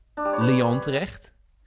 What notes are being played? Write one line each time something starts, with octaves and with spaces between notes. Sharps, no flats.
D4
G3
C#5
B4